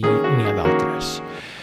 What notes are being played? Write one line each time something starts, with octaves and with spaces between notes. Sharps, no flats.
D#3 A#3 C#4 G#4
F#4
G#4
D#3 A#3 C#4 F#4 A#4